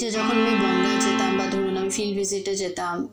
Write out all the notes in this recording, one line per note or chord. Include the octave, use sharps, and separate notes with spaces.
A3 C4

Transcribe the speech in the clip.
যে যখন আমি বনগা যেতাম বা ধরুন আমি ফিল্ড ভিজিটে যেতাম,